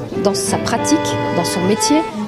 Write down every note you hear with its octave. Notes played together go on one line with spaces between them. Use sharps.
F#3 G4
G2 A3 E4
D4 G#4 B4
A4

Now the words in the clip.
dans sa pratique, dans son métier,